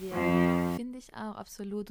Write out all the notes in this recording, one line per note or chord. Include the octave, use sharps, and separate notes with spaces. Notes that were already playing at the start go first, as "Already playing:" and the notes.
F2 F3